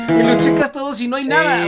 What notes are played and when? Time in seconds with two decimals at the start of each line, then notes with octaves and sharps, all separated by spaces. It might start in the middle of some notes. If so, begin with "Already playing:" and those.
Already playing: A#3 F5
0.08 E3
0.24 G#3
0.39 E3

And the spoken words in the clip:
Y los checas todos y no hay nada.